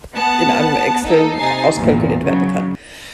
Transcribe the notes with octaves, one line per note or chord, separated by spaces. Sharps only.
B3 F#5 A5
A#3 D#4 A4
C3 D#4 G#5 A6 C7
G#1 E2 A#2
C#3 F#3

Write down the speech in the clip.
in einem Excel auskalkuliert werden kann